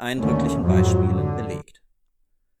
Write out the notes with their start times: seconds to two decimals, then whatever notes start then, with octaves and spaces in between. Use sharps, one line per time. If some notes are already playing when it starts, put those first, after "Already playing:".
0.18 D#2 D3 A3 C#4
0.61 F2 G#2 F3 F#3
1.13 D3